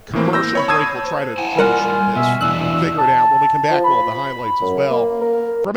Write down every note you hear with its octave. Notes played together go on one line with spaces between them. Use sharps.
A2 E3 A#3 C4
E6 G6 A#6
C#5 B5 C#6
A5 D#6 E6 G#6 C7 D#7
C5
E4 F#5 G#5 A5
G3 A#3 F4 A#4 F#5 G#5
B2 E5
E2 D4 E4 E6 F#6
A5
F3
B5
F#2
A#3
A#4